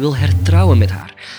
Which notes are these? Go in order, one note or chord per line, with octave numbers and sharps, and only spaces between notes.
G2
F#2
F2
F#2
F#2